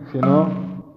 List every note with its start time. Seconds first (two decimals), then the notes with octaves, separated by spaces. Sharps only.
0.23 F#3